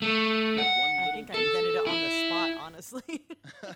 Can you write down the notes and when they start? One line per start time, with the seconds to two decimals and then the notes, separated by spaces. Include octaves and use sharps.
0.02 A3
0.58 F#5
1.34 A4
1.87 E4